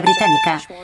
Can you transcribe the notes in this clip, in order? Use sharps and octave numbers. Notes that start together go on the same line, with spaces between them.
A5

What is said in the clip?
británica,